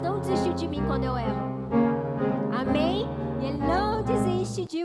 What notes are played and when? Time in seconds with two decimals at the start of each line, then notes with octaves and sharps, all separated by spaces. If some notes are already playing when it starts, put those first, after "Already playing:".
Already playing: F2 C#3
0.28 G#3 C4
0.76 C2 C3 G3 A#3
1.23 G#3 C4
1.70 D#2 C#3 A#3 C#4
2.18 G#3 C4
2.65 D#2 C#3 G#3 C4
3.59 C2 A#2 A#3 C#4
4.07 G#3 C4